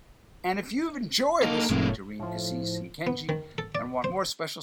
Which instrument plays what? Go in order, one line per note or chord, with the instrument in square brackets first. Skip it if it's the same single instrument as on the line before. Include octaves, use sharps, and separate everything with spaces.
[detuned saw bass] A#3 [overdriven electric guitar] D#4 A4
[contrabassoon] F1 [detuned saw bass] A2 [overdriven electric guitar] G#3 A#3
[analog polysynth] A2 F3
[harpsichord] B3
D#3
A4
D5
C5